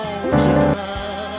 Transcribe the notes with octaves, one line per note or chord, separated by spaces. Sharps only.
C4
D#2 D3 G#3 B3 D4
C4
D4